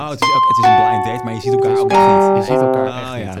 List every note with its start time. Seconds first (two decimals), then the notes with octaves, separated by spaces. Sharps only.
0.22 C6
0.63 F#4 A5
1.45 G4
1.90 G3 G#5 A#5
2.49 C3